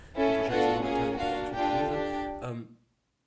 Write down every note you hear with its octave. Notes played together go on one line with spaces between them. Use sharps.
C#4 E4 A4
B3 D4 F4 F#4 A4 F#5
A#3 C#4 F4 G#4
A#3 D4 F4 F#4 F5
D4 F4 G4 A4 G5
D4 G4